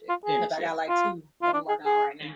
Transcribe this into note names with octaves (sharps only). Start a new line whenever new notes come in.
F4
G#4
F4
F4
D4
G#4
G#4